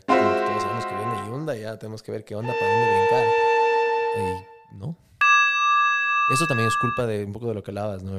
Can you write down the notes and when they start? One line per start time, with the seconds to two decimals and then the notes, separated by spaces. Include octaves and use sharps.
0.08 G#3 C4 F4 F#4 C5 E5
2.46 A#4 A5
5.21 D6 G#6 E7